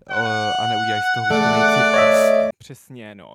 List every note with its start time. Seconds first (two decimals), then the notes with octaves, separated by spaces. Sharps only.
0.10 F#5
1.30 A3 D5
1.94 C#5 D#5 E5